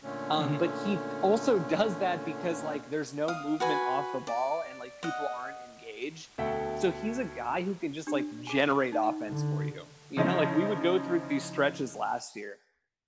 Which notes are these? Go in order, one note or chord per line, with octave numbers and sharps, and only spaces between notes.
A#2 D3 A3 C#4
F5 D#6
F#4 B4 G#5
D5
D#5 F#5
D2 B2 A4 E5 F#5 G5
D4 G4
G#4 G#5
D#4
D3
C#3 F3 C#4 D#4 E4